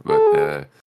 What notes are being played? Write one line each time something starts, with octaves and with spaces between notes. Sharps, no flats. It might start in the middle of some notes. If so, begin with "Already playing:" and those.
A4
G#4